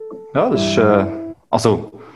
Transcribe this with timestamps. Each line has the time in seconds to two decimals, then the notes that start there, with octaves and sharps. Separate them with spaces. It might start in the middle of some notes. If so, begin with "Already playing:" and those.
Already playing: A4
0.54 G2 E3 G3 E4